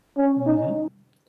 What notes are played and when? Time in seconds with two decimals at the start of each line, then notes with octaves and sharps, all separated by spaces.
0.17 C#4
0.46 D#4